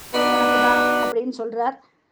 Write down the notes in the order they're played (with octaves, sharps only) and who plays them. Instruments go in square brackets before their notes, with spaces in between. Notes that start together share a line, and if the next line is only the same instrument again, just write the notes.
[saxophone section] B3 D4 D#4 F#4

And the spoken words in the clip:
உனக்கு தான் அப்படின்னு சொல்கிறார்